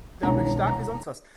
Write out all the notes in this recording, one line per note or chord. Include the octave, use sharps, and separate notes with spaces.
E1 C2 D#3 D4 C#5 A#5
A#5